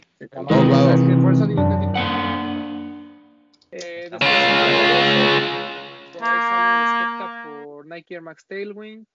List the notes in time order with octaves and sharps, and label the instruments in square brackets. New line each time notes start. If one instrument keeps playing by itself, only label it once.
[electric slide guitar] C3 G#3 [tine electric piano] D#3 E3
[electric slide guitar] F#2 [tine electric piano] D4
[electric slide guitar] A#3 C5 F#5
[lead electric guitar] C#3 F4
[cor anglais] A#3